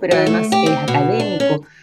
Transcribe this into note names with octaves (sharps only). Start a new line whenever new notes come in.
F#3
A3
G4
C4
B2
D4
C#4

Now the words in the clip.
pero además es académico